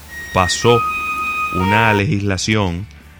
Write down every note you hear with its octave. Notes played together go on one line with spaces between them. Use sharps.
A#6
D#6
A#4